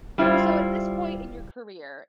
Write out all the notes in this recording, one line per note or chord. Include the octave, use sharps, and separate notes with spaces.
G3 E4 F4 C5